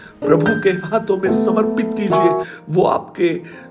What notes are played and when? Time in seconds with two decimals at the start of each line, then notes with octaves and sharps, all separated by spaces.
0.22 D4 G#4
0.46 G6
1.26 A3 B3
2.10 F#4 A#4 E5 G#5 C#6